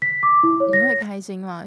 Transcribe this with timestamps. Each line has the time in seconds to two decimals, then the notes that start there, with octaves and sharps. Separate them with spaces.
0.02 B6
0.23 D6
0.43 E4
0.60 C#5
0.73 A#6